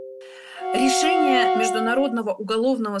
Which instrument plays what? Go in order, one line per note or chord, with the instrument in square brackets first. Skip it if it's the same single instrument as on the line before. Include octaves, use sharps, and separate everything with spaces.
[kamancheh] F#4 F5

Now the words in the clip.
Решение Международного уголовного